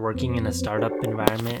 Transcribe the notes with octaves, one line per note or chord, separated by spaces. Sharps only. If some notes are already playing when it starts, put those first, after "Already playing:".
F2 B3 C4
D4 F#4 G4 A4 C5 C#5
F#3 C#4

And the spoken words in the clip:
working in a startup environment